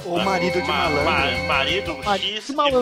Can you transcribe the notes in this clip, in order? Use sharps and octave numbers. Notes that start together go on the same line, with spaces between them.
F2 C5 G5 C#7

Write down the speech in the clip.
ou marido de malandra. marido Marido X de de, malandro.